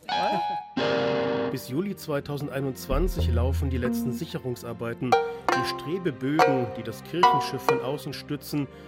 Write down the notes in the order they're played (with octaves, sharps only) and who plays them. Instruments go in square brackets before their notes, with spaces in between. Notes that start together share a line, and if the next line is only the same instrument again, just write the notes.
[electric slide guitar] F#5 G#5
C4 G4 G#4 A#4 D5
[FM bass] D#1
E2
A#3
[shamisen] A#4 G5
C4 F4
A#4 C5 F#5
A#3 F#4 B5
A#4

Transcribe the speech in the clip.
Voilà. Bis Juli 2021 laufen die letzten Sicherungsarbeiten. Die Strebebögen, die das Kirchenschiff von außen stützen,